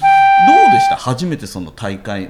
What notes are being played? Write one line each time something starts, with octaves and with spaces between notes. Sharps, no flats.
G5